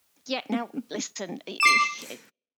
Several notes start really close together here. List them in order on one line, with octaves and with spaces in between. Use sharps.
E7 D6 C7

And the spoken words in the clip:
Yeah, now listen, i- i-